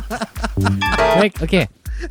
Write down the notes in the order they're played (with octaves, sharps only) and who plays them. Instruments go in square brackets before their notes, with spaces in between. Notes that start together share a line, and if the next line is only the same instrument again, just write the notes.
[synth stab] G2
A5 D6 G#6
[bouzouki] D#3 A3 G#4 [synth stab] A#4